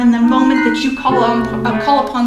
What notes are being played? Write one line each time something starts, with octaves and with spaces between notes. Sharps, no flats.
D#4
B5 F#6 C7
E7
C3 A3 F#4
A3 G#4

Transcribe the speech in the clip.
in the moment that you call, on, uh, call upon